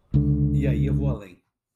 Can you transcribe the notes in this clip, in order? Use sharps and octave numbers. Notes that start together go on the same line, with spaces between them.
C#2 D3